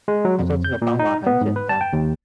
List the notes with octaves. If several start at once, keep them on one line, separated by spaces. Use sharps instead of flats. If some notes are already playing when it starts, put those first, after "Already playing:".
G#3
F#3
F2
G6
A#2
D#4
B3
G#2
B4
A5
G5
D#2